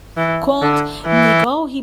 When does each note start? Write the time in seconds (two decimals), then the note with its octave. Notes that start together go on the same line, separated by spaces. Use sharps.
0.17 E3
0.62 D3
1.07 E3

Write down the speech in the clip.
کنت نگاهی